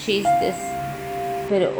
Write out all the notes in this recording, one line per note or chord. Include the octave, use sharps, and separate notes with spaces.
F5